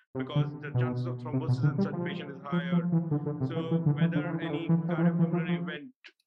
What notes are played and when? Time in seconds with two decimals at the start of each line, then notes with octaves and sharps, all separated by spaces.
0.15 C3
0.35 D3
0.74 B2
1.33 C3
1.48 B2
1.63 D3
1.78 G3
1.93 F3
2.52 F3
2.72 F3
2.92 E3
3.11 D3
3.26 D3
3.40 C3
3.56 E3
3.71 E3
3.86 D3
4.01 E3
4.15 D3
4.24 F3
4.30 E3
4.42 E3
4.50 D3
4.69 E3
4.88 F3
4.98 E3
5.03 F3
5.19 E3
5.33 F3
5.48 F3